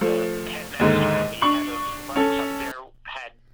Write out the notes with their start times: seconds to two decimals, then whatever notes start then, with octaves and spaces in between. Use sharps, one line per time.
0.01 F3 A3
0.79 D#2 G#2 D3
1.41 D4 C#6 F#7
2.16 C#4 A4